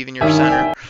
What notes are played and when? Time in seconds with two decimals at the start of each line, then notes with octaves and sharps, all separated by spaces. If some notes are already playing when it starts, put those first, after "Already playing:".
0.21 G2 D#3 G3 C#4 E5 G#5
0.52 G5